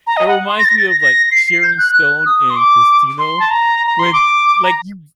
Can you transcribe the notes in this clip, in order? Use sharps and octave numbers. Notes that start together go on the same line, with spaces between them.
A#5
D#5
F#5
C6
A#6
A6
A#6
A6
A#6
A#6
C7
C7
G6
F#6
F#6
D#6
C6
D6
C6
A5
A#5
A#5
C6
D6
A#5